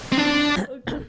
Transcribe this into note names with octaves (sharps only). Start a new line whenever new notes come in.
C4
D4